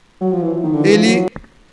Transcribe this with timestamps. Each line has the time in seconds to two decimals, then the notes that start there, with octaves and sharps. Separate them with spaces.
0.21 F#3
0.33 F3
0.42 E3
0.64 D#3
0.74 D3
0.84 E3
0.95 F3
1.05 F#3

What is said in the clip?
ele